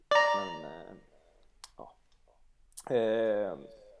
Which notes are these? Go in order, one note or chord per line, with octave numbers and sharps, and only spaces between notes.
D5 A#5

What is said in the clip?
Men, eh, ja. Eh,